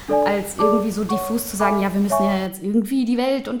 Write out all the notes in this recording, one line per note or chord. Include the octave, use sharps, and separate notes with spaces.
D4 A4 D5 G#5
G#4 D5 A5 D6
C#5 F#5 C#6
A4 E5 G#5 B5 D6
C#5 E5 G#5 C#6